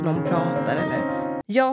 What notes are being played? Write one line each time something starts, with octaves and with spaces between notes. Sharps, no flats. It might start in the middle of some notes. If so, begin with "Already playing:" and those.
Already playing: D#3
C#3
C4
A#3
C4
D#4
D#4
C4
C#4
F4
D#4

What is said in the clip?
någon pratar eller... Jag